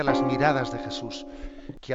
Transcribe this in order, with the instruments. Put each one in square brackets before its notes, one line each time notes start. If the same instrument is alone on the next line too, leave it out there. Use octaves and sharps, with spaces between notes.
[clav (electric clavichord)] C#4 D4 F4 G4 C5 D5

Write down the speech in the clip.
a las miradas de Jesús que